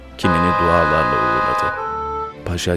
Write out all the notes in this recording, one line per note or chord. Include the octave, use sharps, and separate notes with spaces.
B4 C5 D#5 G#5
A4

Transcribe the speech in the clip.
kimini dualarla uğurladı. Paşa